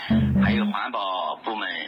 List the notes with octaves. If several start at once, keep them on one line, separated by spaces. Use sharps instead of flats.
E2 C3 A3
G#3
G3
G#3